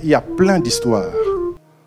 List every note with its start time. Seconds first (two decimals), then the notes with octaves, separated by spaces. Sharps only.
0.27 E4
0.41 F4
0.55 F4
0.70 A#4
1.13 A4
1.25 G4
1.37 F4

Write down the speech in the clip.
il y a plein d'histoires,